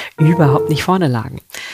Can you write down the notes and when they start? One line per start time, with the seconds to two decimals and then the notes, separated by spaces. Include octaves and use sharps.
0.18 G1 G2 E3 A#4
0.43 A4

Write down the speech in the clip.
überhaupt nicht vorne lagen?